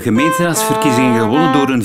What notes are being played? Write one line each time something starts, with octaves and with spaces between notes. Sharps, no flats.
C5
A3
C4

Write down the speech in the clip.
gemeenteraadsverkiezingen gewonnen door een